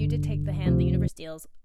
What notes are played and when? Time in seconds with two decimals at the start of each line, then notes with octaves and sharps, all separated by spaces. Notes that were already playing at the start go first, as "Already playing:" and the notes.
Already playing: A1 G2 D3
0.66 D2 C3 F3